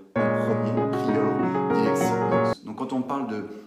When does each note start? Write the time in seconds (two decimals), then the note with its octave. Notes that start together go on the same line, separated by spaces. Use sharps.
0.16 A#2 G#3 C#5
0.47 A#2 G#3
0.77 C#3 G#4
0.82 G#3
0.93 F#4
1.08 C#3 G#3 D#4
1.23 F#4
1.39 C#3 F#3 F#4
1.55 G#4
1.70 C#3 F#3 A#4
1.85 C#5
2.01 A#2 F#3 F#5
2.11 A#4
2.22 G#4
2.31 A#2 F#3 C#5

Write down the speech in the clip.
en premier, prior dilexit nos. Donc quand on parle de,